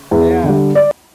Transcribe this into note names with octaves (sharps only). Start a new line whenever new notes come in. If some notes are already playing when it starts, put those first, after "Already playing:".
E2
D3 G3
D5